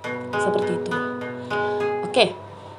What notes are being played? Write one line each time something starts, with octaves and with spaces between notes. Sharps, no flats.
B2
G#3
B2
B3
B2
G#3
G#4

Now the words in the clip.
seperti itu oke